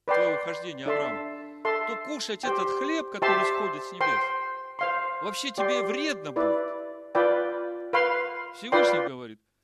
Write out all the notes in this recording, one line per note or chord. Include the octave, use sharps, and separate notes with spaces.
B4 D5 G5 C6
D4 A4 E5 A5 C6
A4 E5 A5 C6
G4 C5 G5
G4 C5 E5 A5 C6
C5 G5 C6
C5 F5 C6
G4 D5 G5 C6
E4 B4 D5
F4 B4 D5 G5
B4 F5 C6
F4 B4 D5 G5 C6